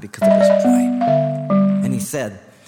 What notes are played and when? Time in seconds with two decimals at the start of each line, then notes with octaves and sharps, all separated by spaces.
0.21 G3 E5
0.31 D#5
0.41 D5
0.50 D#5
0.65 B3
1.01 F5
1.07 D3 E5
1.50 G3